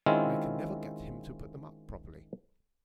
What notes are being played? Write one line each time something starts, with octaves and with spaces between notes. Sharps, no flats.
D#3 G#3 C4 C#4 E4 F4